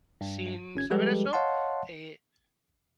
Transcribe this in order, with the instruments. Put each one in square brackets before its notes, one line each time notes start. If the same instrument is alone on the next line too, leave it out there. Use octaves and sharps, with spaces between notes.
[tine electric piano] G2
G1 C#4 G#6
F3 G3 G#3 G4 A4 B4
C#5 D#5 F5 F#5 A5 C6